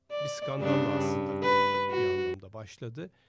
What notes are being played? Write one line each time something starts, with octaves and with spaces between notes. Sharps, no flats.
D5
G2 C#3 D4
G2
B4
F#4